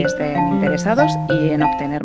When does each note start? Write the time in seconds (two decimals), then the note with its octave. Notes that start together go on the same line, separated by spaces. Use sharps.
0.04 D4 C5
0.20 C4
0.35 F3 F5 A5
0.51 G3
0.67 F3 C5
0.98 D#3 F5 A5
1.30 D3 C5
1.60 C4 F5 A5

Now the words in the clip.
Sí. estén interesados y en obtener